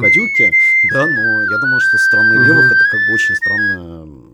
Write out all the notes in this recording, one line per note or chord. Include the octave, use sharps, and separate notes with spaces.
C7
C#7
C7
C7
G#6
A6
G#6
G6
F6
F#6
G6
G#6
A6
A#6
G#6